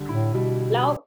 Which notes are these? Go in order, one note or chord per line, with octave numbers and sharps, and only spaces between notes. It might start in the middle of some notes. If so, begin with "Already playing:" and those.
Already playing: D3 G3
A2 E4
B2 G3